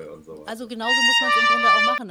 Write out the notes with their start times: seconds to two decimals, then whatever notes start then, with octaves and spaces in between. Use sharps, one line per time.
0.85 A#5
1.21 D5
1.54 D5